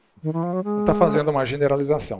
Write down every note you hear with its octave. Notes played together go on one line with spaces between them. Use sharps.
D#3
E3
F3
F#3
G#3